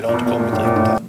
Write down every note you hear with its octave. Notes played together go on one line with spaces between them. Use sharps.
A#2
B2
A#2
A#2
A2
A#2
A2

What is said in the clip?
Det har inte kommit riktigt än.